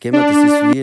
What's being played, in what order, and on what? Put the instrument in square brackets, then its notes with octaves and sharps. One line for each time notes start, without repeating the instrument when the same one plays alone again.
[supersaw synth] D4